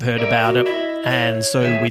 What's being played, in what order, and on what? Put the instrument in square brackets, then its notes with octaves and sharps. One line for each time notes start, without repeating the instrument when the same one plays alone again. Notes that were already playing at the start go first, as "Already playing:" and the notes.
[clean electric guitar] A#4 D5 E5
[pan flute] F#4
[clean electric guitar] E4 E5 [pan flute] D#5
[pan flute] C#5
[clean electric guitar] D#2 G#4 E5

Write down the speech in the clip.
heard about it. And so we